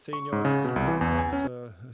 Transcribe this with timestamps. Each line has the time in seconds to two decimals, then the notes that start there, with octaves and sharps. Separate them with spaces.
0.13 C#6
0.32 G#2
0.45 C#3
0.65 B2
0.76 C2
0.88 E3
1.01 E2
1.19 G#5
1.33 C#4